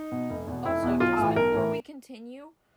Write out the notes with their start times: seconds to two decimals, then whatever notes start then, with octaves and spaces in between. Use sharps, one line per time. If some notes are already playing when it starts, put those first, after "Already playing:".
Already playing: D#4
0.12 B2
0.30 F1
0.47 E2 B2
0.65 F1 E4
0.83 E2 B2
1.00 B1 F4
1.18 A2
1.23 E3
1.36 B1 A#4
1.54 A2 E3